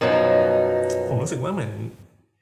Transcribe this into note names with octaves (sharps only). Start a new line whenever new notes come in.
F#2 B2 F3 F#3 D#4